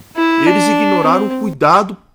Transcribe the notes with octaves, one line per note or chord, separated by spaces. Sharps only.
E4
D4
C4